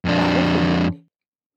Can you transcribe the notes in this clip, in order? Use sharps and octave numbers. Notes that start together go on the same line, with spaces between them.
F2 D4